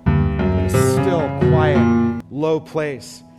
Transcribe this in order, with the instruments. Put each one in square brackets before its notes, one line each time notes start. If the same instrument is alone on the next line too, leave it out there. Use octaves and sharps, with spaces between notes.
[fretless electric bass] D2 D3 G3 A#3 [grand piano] G2
[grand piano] F#2
[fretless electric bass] G#2 E3 G3 [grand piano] C3
[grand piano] C#3
C#3
[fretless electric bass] F#2 D3 F#3 [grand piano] B2
[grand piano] A#2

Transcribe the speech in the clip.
in a still, quiet, low place,